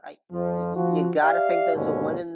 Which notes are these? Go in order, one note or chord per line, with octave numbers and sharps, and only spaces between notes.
F2 F3
F3 F#4
G4 D5 E5 F5
D#2 G#2 B2 D3 C#4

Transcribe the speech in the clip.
I, you gotta think there's a win in